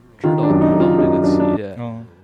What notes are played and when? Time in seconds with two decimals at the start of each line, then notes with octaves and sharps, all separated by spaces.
0.23 D#3 F4
0.43 D4
0.49 F#2
0.61 D#4
0.74 F#2
0.80 F4
0.98 F#2 D#4
1.23 F#2 D4
1.40 D4